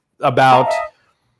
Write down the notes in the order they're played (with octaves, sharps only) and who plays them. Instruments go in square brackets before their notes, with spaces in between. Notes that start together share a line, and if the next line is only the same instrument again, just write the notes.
[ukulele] F5 A5 A#5
[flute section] D#5 E5